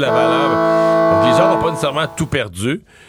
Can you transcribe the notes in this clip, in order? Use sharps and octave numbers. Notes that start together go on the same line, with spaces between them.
E3 A3